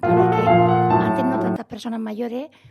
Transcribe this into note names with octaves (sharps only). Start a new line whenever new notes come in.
A#2 F3 F4
F#4
A4
A#2 F3 F5
F#5
A2 F#3 A5
A2 F#3